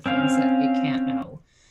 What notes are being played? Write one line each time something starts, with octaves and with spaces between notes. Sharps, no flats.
C4 C#4 F5